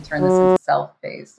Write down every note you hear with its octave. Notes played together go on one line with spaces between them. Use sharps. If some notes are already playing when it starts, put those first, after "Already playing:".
F#3